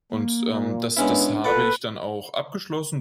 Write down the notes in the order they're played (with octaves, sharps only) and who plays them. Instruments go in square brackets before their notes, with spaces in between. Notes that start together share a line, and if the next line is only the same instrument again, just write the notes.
[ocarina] A#3
[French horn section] A#2
[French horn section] A#2 B3 [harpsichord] G#3 C#4 E4 [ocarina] D4
[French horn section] A#2 [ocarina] A4 [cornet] B4 [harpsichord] D5 F#5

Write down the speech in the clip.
Und ähm, das, das habe ich dann auch abgeschlossen.